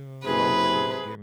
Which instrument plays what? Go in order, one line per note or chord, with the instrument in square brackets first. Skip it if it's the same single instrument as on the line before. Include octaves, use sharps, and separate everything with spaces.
[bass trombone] F#1 [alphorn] C3 [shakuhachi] G#4 [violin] B4